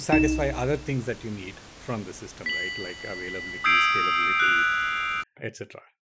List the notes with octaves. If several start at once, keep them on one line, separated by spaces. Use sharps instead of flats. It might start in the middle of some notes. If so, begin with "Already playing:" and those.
B1 D#4 E7
B6 F#7
D#6 E6 G6 G#6 C7 D7
F#6 F7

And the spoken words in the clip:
satisfy other things that you need from the system right? Like availability scalability etc